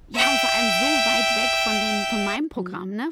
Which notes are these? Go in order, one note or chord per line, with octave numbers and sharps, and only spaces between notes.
E5 G5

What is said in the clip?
Ja, und vor allem so weit weg von, den, von meinem Programm, ne?